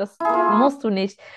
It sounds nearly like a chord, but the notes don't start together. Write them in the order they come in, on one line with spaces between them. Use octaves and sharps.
E4 G#4 A#3 F4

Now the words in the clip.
Das musst du nicht.